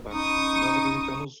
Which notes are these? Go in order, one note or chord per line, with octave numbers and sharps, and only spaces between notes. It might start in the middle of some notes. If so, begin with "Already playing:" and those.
C#4 D#4 B5 C#6 D#6